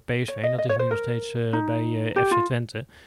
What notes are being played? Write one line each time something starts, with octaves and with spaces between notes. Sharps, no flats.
C#5
D#5
D#5
C#5
C5
A#4
D#4
G4
F4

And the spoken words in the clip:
PSV en dat is hij nu nog steeds bij FC Twente.